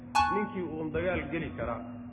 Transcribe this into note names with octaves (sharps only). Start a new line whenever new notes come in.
G#5 A5 C#6 F#6